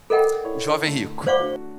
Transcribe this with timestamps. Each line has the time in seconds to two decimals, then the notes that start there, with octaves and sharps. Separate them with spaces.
0.10 A4 A#4 D#5 F#5 G5
1.27 C5 D5 F5 F#5 C#6 D6